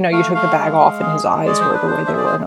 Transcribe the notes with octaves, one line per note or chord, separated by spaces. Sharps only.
A3 F5
A3 F5
G#3
G#3
G#4
G#3
G#4 D5
C5
D4 B4
D4 C5
E5
G#4 D5
C5